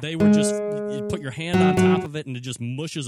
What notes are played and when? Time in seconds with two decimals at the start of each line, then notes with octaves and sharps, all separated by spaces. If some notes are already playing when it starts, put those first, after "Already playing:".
0.20 G#3
1.53 F#3
1.77 F#3